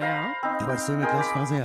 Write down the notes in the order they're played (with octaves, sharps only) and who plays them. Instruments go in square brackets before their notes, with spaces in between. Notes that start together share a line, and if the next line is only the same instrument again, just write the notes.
[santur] C5 F5 A#5 B5
C4 D#4
G5
G#4 A#4 G5 C6
B5 D6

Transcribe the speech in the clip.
ja. Aber es soll mit Glasfaser ja